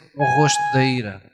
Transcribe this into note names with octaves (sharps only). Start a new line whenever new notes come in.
G#5
G#5